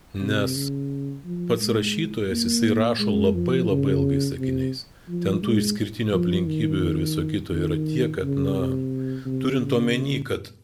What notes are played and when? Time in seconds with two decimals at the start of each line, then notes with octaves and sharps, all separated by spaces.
0.21 C3
0.56 C#3
1.25 F3
1.60 G#3
2.30 A#3
2.99 G#3
3.34 F3
3.69 C#3
4.39 C3
5.09 F3
5.43 G#3
6.12 F3
6.47 D#3
7.51 D#3
8.21 C#3
8.56 C3
9.25 C3
9.61 C#3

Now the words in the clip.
nes pats rašytojas jisai rašo labai labai ilgai sakiniais. Ten tų išskirtinių aplinkybių ir viso kito yra tiek, kad, na, turint omeny, kad